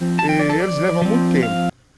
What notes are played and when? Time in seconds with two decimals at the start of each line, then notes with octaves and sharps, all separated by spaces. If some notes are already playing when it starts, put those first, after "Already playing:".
Already playing: F3 C4
0.19 A5
0.29 G5
0.39 D5
0.50 A4
0.60 D5
1.02 F3 C4
1.43 F5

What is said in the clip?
eles levam muito tempo.